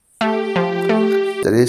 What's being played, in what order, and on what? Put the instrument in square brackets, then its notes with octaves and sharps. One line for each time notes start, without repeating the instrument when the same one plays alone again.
[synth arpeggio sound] A3 [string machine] G4
[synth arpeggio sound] F3
A3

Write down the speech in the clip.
Jadi